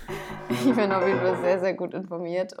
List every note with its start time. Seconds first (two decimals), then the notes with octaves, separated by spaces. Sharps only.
0.08 G#1
0.30 G#1
0.50 B2
0.70 B1
0.91 B1
1.01 C5
1.12 B2 B4
1.28 A#4
1.32 B1
1.43 G#4